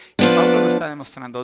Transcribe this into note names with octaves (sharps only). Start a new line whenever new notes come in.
F3 B3 D4